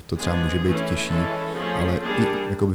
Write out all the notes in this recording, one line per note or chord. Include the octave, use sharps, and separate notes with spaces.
F3 G#3 B3 D4 G#4
E3 A3 C#4
E3 G#3 C#4 A4
F3 A3 C#4 G#4
G3 A#3 D4 G#4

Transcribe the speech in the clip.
to třeba může být těžší, ale i jakoby